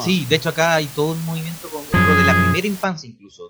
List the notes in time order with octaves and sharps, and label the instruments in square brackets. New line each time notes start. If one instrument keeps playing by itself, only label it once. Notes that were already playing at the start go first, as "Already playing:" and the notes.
[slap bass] F#2 F3 [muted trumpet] G#4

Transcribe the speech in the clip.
Sí, de hecho acá hay todo un movimiento con, pro de la primera infancia incluso,